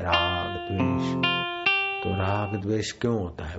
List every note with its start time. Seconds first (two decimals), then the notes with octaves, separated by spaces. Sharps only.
0.14 F4
0.80 F2 C3
1.23 F4
1.66 G4